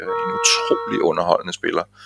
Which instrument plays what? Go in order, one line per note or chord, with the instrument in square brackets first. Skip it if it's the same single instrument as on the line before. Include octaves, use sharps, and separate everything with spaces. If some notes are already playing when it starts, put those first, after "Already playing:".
[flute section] A#4 C#6 E6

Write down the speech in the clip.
Øh, en utrolig underholdende spiller,